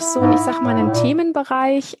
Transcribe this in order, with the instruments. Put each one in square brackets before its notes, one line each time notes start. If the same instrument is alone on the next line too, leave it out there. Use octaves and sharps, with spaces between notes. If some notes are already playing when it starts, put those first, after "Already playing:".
Already playing: [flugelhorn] E4
[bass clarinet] G#2
A2
G#2
A2
A#2